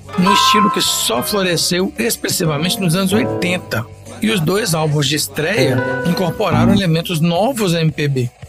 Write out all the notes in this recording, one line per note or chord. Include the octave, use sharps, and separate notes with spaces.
D4 G#4
B5 C6 E6 G6
C4 D#5
C4
A#3
A2 D3 B3 D#4
C3
B4
A#1